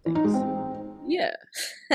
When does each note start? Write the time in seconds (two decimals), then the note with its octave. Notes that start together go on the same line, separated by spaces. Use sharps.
0.06 E3
0.15 D#4
0.24 G#3
0.34 C4